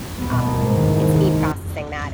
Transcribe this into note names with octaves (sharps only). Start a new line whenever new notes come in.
B3
B2
A#3
G#2
D#3
C2
A#3